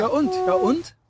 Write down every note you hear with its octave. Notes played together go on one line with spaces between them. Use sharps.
F#4